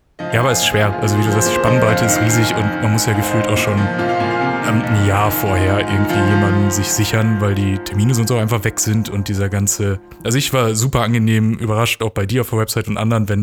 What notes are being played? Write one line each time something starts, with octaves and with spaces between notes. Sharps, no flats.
F3 D#5
F5
F3 G#5
F5
A#2
G#4
F3 F4
F4
A#2 F4
G#4
F3
C5
A#2 C5
F3 D#5
F2 F5
F5
D#3
F5
D#3 G#5
F2
D#3
G#2
G#2 F5
C5
D#5
D#3
D#4
A#2
F3
A#2 F4
F5
A#2 G#5
F5
C3
D#3
F2
D#3
D#3 G#5
F5
D#3 F4
D#4
G#2
D#3
F3 F4
F3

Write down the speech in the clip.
ja, aber es ist schwer. Also wie du sagst, die Spannbreite ist riesig und man muss ja gefühlt auch schon ähm, ein Jahr vorher irgendwie jemanden sich sichern, weil die Termine sonst auch einfach weg sind und dieser ganze. Also ich war super angenehm überrascht, auch bei dir auf der Website und anderen, wenn